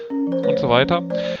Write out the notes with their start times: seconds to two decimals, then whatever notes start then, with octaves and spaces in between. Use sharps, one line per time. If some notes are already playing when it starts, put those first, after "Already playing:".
Already playing: A#4
0.10 C#4
0.27 F3
0.32 C5
0.43 A3 B4 C#5
0.60 F3
0.77 C#4
0.93 F3
1.10 A3 C5 D5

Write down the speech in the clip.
und so weiter.